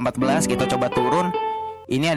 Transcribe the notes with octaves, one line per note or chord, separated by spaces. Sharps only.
B2 G3 B3 D4
F#4
G4
B4
A4
A4